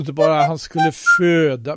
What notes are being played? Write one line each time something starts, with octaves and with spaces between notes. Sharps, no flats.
D5
F5
G5
F6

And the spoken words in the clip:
inte bara att han skulle föda,